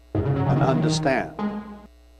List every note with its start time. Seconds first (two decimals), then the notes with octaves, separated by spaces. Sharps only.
0.15 G#2
0.25 C#3
0.36 F#3
0.46 C#3
0.56 D#3
0.63 F#3
0.71 D#3
1.39 G#3